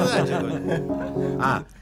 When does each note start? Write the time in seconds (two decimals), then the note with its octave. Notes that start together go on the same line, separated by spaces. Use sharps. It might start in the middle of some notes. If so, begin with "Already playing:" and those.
Already playing: F#2 B4
0.12 C#3 F#3
0.37 F#2
0.64 C#3 F#3
0.89 C#2 D#5
1.15 C#3 F#3